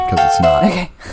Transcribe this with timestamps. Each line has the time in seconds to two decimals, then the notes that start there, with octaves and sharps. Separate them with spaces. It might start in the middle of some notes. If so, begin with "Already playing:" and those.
Already playing: F#4
0.17 A4 F5 G5
0.43 C5 E5 F#5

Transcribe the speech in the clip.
because it's not. Okay.